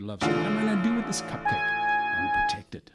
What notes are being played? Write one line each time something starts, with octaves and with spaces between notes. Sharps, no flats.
A1 D3 F4
G#5